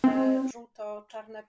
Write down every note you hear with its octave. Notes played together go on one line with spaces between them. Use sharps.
C4